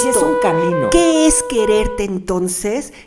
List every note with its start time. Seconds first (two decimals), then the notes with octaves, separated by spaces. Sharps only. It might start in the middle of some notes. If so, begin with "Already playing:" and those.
Already playing: B4
0.71 C5
1.14 B4
1.57 B4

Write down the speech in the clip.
sí es un camino. ¿Qué es quererte entonces?